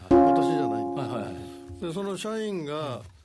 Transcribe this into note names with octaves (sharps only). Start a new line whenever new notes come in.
C#4 F4